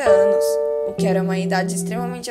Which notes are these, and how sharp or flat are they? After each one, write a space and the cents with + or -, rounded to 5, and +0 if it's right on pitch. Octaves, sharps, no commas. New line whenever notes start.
A4 +40 D5 +0
F3 +0 G4 +0